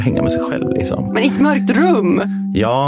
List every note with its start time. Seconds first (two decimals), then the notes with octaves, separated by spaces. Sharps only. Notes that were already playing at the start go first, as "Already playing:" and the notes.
Already playing: B3
0.09 E4 B4 E5
0.34 C4
0.59 F#4 C5 F#5
0.83 G3
1.08 D4 F#4
1.33 G3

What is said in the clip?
hänga med sig själv. Liksom. Men i ett mörkt rum? Ja,